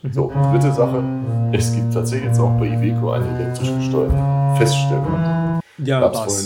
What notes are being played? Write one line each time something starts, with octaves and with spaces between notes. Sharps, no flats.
C#3
C3
A#2
A#2
A#2
B2
C3
C#3
E3